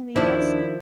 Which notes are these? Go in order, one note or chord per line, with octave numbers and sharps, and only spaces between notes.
D#2 D#3 F3 D4 E4